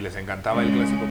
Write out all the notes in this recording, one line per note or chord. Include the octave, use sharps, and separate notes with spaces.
C#3 G#3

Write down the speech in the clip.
les encantaba el clásico,